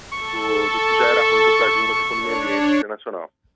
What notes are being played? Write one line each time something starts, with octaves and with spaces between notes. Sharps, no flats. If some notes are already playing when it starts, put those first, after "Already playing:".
A4 C#6
D4 C#5